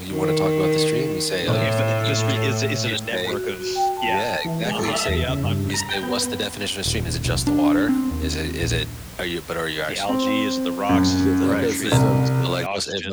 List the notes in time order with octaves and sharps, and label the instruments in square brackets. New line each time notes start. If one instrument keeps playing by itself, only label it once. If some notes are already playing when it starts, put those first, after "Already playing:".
[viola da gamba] D#3
A2
[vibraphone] F#4
G5
A5
[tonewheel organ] E3
G#3
A4
E5
E2
C#3
G2
A#5
G5
B3
[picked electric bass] D#1
B1
D4
C4
D#2
A#1
[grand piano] C4
F#2
C2